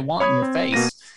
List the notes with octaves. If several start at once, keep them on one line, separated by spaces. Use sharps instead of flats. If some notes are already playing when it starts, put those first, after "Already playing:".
C#5 B5 D#6 G#6
C4
B2 A#3 A#6 D#7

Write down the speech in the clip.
want in your face.